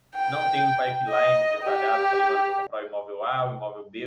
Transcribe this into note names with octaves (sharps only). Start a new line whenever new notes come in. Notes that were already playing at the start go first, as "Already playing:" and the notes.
G5
D#5
G4